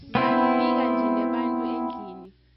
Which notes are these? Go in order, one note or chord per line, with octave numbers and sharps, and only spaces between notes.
B3 C4 E4